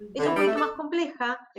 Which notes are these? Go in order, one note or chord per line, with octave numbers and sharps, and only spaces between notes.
D3
E3
G3
A3
A4